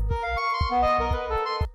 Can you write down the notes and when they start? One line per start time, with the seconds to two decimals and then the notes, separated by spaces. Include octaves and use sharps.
0.10 A#4
0.23 F5
0.37 C#6
0.53 C6
0.71 B3
0.82 D#5
1.00 A#4
1.13 B4
1.30 A4
1.45 C6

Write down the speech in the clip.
thank you